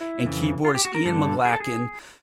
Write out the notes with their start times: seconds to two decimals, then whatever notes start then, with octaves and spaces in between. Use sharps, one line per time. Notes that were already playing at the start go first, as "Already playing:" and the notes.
Already playing: E4
0.24 F2 C#3 E3
0.65 F4
0.75 G4
0.85 F#4
0.95 A#4
1.06 G2 D3 A4
1.45 G#4
1.53 A4
1.60 G#4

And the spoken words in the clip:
and keyboardist Ian McLagan,